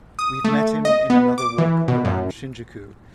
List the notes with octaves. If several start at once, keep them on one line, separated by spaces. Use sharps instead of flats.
D#6
A3
D#5
B3
D6
E3
B2
F#2